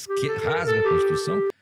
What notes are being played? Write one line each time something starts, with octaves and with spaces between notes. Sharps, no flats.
G4
A4
A#4
A4
G4
G4